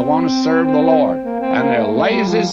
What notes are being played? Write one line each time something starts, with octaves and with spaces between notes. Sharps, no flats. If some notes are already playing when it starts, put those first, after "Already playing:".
Already playing: C4
A#3
C4
A#3
A3
A3
G3
F3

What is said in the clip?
want to serve the Lord. And they're lazy as